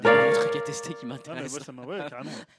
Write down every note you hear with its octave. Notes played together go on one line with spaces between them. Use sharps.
A#4 C#5 D5 F5